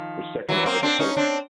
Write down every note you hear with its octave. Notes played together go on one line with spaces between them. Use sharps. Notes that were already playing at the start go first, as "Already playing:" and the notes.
Already playing: D#3 F3
E3 F#3
A#3 C4
C4 D4
C#4 D#4
C4 D4